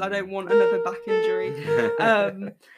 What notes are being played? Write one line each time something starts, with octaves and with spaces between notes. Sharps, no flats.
A#4
A4
A#4